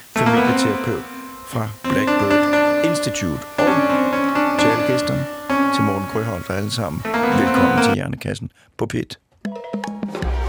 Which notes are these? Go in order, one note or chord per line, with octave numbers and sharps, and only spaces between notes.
A3
A#3
B3
C4
C4
D4
D4
D4
D4
C#4
C4
C#4
D4
D4
C#4
A3
A#3
B3
C4
C4
B3
A#3